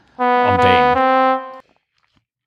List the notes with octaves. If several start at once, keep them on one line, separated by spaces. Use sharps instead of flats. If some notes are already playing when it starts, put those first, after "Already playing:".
B3
B3
C4